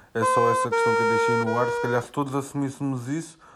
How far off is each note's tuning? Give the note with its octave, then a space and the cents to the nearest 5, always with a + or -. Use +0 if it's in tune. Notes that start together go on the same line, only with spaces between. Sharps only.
C5 -30
A#4 -15
A#4 +35